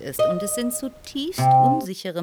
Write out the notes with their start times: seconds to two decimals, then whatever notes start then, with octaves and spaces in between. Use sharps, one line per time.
0.19 D#5
1.38 C3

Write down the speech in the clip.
ist. Und es sind zutiefst unsichere